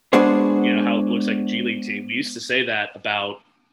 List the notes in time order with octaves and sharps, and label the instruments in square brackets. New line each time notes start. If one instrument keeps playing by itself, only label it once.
[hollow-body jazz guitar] G#3 B3 D4 F#4 G#4 C5